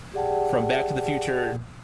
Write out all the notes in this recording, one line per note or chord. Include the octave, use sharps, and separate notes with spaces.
G4 G#4 D5 F#5 G5 A5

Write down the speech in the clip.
from Back to the Future